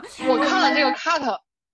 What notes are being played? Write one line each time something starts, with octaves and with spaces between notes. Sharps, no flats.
C4 D#4
G#5 B6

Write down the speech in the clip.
我看了这个 cut，